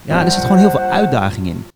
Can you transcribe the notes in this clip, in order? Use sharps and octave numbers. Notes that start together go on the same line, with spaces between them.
A#1 G2 C5 F#5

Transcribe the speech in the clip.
Ja, er zit gewoon heel veel uitdaging in.